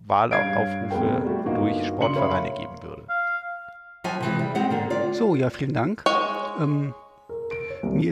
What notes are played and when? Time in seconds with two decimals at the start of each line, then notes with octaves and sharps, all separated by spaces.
0.31 G2 C#5 F5 G#6 C7 D7
0.91 F1 B3 G#4 A#4 G5
1.24 G3 A3 F#4 G4
1.46 G1 A#3 D#4 F#4 F5
1.99 C#3 A#3 D4 C6 C#7 F#7
2.16 A#4 C#5 E5 F5 B5 C6
3.09 F5
4.04 F3 F#3 F#4 E5 G#5
4.21 C3 E3 G#3
4.39 G3
4.55 G#3 C4 G4 F#5
4.70 G#2 D3 A#3
4.90 F4 D5
6.06 G#3 C#5 G#5
7.29 A#4
7.51 D7
7.70 C#5
7.83 C2